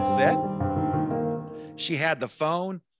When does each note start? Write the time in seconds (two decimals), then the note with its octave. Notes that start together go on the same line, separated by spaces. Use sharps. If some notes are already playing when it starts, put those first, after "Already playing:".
Already playing: G2 C4
0.08 G3
0.26 D#3
0.43 G3
0.60 G2 C4
0.76 D#3
0.93 D#3
1.11 A#3